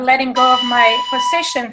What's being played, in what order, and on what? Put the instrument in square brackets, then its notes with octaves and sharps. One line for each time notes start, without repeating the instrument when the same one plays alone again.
[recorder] B5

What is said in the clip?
letting go of my position.